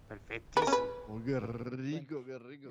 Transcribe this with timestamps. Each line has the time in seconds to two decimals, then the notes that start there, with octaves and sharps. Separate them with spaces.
0.57 B4
0.62 A#4
0.67 C#4
0.72 B4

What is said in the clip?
Perfectísimo. Oh, qué rico, qué rico.